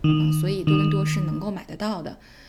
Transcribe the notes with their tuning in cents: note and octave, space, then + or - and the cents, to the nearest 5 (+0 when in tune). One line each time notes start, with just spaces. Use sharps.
D#3 -15
D#3 -25